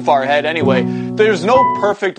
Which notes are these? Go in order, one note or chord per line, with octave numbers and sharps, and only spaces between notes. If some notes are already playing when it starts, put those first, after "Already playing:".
Already playing: B2
B2 F#3
B5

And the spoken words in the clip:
far ahead anyway. There's no perfect